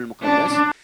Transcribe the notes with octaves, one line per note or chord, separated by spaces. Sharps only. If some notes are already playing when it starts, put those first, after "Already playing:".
D4